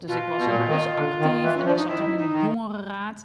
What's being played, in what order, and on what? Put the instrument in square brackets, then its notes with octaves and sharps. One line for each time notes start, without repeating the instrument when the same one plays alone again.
[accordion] B2 [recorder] F4
[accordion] B2
A#2
B2
D#3
D3
D#3
E3
[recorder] C#4
[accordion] F3
[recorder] D4
D#4
[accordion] D#3 [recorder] E4
[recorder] D#4
[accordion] D#3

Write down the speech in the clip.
Dus ik was in OS actief en ik zat toen in de jongerenraad.